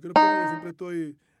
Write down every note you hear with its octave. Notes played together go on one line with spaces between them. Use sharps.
D#4